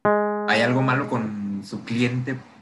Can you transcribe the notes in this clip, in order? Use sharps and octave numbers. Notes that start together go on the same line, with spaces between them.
G#3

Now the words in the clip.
hay algo malo con su cliente